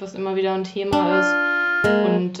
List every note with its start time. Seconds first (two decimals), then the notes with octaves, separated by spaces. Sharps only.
0.93 D4
1.11 F4
1.84 G#3 A#3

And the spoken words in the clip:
was immer wieder ein Thema ist. Und